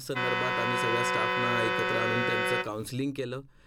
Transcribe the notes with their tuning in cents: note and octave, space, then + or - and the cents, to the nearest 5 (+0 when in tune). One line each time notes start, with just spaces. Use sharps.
F#3 -5 B4 +35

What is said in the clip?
संदर्भात आम्ही सगळ्या स्टाफना एकत्र आणून त्यांचं काउन्सिलिंग केलं.